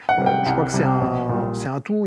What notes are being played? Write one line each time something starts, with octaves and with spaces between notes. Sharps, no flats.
F#5
C3 G3
G5
C2
C3 G3
A#1
A#2 G3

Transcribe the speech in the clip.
je crois que c'est un, c'est un tout.